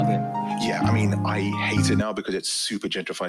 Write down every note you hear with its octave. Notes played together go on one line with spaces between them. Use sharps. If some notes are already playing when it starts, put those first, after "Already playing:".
Already playing: C3 D#3 G#3 D4 F5
G5
A#5
G#5
G#5
G#2 F3 G#3 D4
A#5
D6
G2 D#3 G3 C4 F6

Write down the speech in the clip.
of it. Yeah, I mean, I hate it now because it's super gentrified.